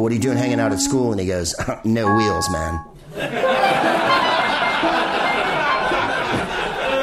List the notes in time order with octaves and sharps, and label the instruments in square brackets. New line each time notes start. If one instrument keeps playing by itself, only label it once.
[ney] C#4
[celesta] G#5 C#6 G#6
[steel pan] C5
G5
E4
C6
B5
F5
F5
E4
F5
F#5
C6
F4